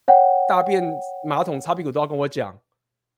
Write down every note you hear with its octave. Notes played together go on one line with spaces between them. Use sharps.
C#5 F#5 G5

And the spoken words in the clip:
大便马桶擦屁股都要跟我讲，